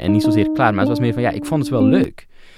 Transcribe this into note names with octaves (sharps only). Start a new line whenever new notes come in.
D#4
D#4
C4
D4
C4